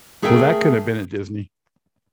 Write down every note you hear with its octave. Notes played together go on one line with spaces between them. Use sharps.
A3 G#4 A#4 E5 F5 G5